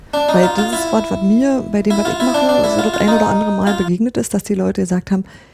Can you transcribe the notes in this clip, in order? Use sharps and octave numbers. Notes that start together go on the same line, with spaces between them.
D4
D#4
F4
F4
E4
E4
F4
E4
D4
D4
E4
F4
F4
D#4
F4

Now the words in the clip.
Weil das ist was, was mir bei dem, was ich mache, so das ein oder andere Mal begegnet ist, dass die Leute gesagt haben,